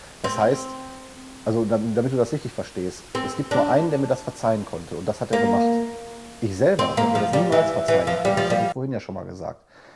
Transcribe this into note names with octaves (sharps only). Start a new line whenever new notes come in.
C4
C4
D4
A#3
C4
A#3
F3
G3
E3
E3
F3
G3
F3
G3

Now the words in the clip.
Das heißt, also damit du das richtig verstehst, es gibt nur einen, der mir das verzeihen konnte und das hat er gemacht. Ich selber werde mir das niemals verzeihen können. Das hatte ich vorhin ja schon mal gesagt.